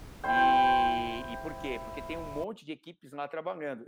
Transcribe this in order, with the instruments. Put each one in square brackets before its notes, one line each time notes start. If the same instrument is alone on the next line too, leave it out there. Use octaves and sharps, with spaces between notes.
[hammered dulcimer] E4 C5 G5